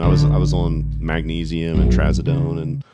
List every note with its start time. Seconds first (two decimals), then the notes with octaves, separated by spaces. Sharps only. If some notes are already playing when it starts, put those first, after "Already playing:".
0.03 A1 D3
1.74 A#1 F#2
2.27 C#3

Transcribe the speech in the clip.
I was, I was on magnesium and trazodone and